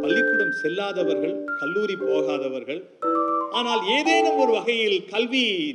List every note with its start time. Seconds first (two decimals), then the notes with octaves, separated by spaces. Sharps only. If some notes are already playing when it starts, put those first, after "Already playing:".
Already playing: D4 A4 C5
0.10 G6
0.28 G6
0.97 D4 G4 D5
1.48 F6
1.99 D4 G4 C5
3.02 E4 B4 D5 E6
3.15 D6
3.28 D6
3.41 C6
3.54 B5
3.70 A5
3.88 A5
4.05 D4 F4 A4 G5
4.23 G5
4.39 A5